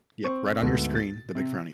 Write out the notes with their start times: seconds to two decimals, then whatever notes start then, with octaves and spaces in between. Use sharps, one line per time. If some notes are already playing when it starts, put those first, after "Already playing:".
0.24 C4 C5 C#6
0.62 D2 G#2 A3 B3
0.95 A6
1.35 C3